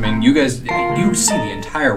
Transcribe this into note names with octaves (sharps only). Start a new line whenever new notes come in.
C2 C3 A#5 C6 G6
G#1 F4 A#4 A5 C7
F2 A2 C#3 A#3
A4 D#5 A5 A#5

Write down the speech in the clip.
mean, you guys, you see the entire